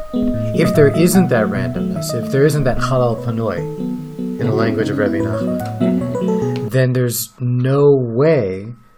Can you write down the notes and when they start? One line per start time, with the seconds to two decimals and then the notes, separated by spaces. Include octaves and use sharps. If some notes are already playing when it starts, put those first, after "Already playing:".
Already playing: D#5
0.14 G#3 B3
0.34 A2
0.54 F#3 A3
0.65 D#5
0.74 A2 E5
0.88 D#5
0.94 F#3 A3 E5
1.15 B2 F#5
1.35 F#3 A3 F#5
1.55 B2 E5
1.76 F#3 A3
1.96 D#3 E5
2.09 D#5
2.16 A3
2.23 D#5
2.36 D#3
2.56 A3
2.77 B2
2.97 A3
3.11 C#5
3.17 B2 B4
3.37 A3
3.58 D#3 A4
3.78 F#3 B3
3.98 D#3
4.19 F#3 B3
4.39 C#3 G#4
4.52 F#4
4.59 G#3 B3
4.66 E4
4.79 C#3 D#4
4.93 C#4
4.99 G#3 B3
5.06 E4
5.20 A2 B4
5.33 C#5
5.40 F#3 B3
5.47 D#5
5.60 A2 F#5
5.81 F#3 B3 E5
6.01 B2 C#5
6.15 B4
6.21 F#3 A3
6.28 A4
6.42 B2 G#4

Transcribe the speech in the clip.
If there isn't that randomness, if there isn't that halal panoi in the language of Rabbi Nachman, then there's no way